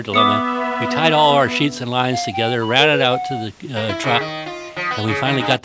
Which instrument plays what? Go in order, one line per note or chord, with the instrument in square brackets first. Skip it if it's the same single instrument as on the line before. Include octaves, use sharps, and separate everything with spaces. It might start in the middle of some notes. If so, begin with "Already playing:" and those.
[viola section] B3 E5 [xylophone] D6 D#6 C#7
[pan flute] F5
G5
B5
A#4
B4
F#5
[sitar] A#3
E4
C#3
D#3
F4
F3
B3
C#3
D#3
G2